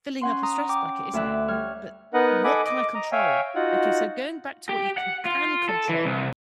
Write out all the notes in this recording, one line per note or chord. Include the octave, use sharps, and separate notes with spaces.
C#4 F#5 C6
A#5 D#6
G5 D6
D2 E5 F#6
G3 C#5 F6
B3 D#4 A#4 B4 D#5 F#5
A4 D#5 F#5 G#5 B5 D6
D#5 D6
D#5 A#5
C#5 E5 F5 G5 G#5
D#4 F4 F#4 F#5
G4
F#5
F4
A4
E3
C2